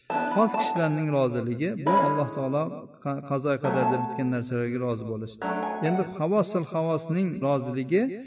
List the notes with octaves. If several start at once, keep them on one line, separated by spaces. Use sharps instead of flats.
E3 B3 D4 A5
B5
A5
G#5
E3 G#3 C#4 B5
F#3 A3
G#5
A5
F#3 A3 D4
G#5
F#5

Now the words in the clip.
Xos kishilarning roziligi bu alloh taolo qazo qadarda bitgan narsalarga rozi bo'lish. Endi havosil havosning roziligi